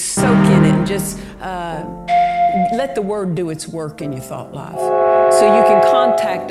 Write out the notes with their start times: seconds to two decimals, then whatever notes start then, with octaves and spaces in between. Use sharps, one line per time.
0.17 D#2 C3 D#3 G3
2.08 F5
4.74 F#4 G#4 C5 D#5 E5 G#5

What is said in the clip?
soak in it and just uh, let the Word do its work in your thought life. So you can contact